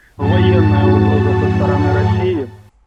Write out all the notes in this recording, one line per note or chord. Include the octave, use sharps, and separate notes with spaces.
F2 G#2 F#4 A5